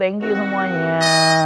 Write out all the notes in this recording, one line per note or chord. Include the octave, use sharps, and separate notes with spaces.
D#2 C4 F#4
D#5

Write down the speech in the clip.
Thank you semuanya.